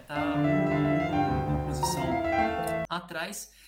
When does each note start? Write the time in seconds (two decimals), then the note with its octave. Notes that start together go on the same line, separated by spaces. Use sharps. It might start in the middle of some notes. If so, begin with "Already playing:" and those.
0.15 D4 F5
0.34 D3
0.44 E5
0.53 G3
0.66 E5
0.71 D3 F5
0.85 E5
0.90 F3
1.00 F5
1.09 G2 G5
1.27 D2
1.46 D2
1.64 D2
1.83 F3 A#5
1.97 E4 F5
2.12 F5
2.20 E4 E5
2.32 G5
2.38 A3 F5
2.58 E3
2.67 E5